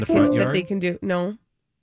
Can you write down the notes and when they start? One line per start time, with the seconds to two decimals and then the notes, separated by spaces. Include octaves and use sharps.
0.09 E4
0.16 D4
0.24 C5